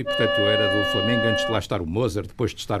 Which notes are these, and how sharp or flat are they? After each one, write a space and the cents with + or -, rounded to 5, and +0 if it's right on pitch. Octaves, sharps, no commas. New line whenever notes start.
C4 +0 D5 -45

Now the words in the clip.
e, portanto, eu era do Flamengo antes de lá estar o Mozart, depois de estar